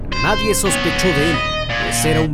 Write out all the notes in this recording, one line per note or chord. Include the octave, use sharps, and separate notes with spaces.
C5
B3 C#5
D#5
A#2